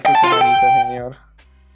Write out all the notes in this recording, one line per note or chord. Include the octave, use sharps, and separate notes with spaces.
G5
A5
F4
A4
G5